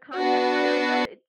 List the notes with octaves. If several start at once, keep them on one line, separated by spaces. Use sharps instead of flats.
B3 D4 F#4